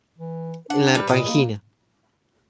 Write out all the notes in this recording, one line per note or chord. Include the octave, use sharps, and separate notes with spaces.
E3
D4 F#5
G3 B4
A#2 B4 D#5
A#3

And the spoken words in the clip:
en la herpangina.